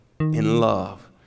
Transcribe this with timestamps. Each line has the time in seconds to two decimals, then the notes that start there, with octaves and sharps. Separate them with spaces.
0.20 D#3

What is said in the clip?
in love.